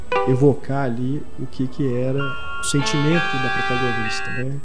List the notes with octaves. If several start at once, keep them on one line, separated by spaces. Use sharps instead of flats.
G4 B4
C#6 F6 F7
A3
G4 G6 G#6 D#7
B6
A#6 E7 F7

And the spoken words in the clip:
evocar ali o que que era o sentimento da protagonista, né?